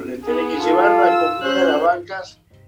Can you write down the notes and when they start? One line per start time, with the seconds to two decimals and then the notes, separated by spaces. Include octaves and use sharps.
0.24 B3 G#4
0.58 F4 A4
1.07 E6
1.42 C#4 C5 F#6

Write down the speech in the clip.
Le tenés que llevar la comida a las vacas